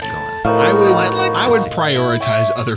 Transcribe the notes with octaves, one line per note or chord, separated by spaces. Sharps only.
A2 A5
A2 F3 B3 D#4 F#4 A#4 D#5 F5
E4
C#5 E5 G5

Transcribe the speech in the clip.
right. going. I would, No, I'd like I would see- prioritize other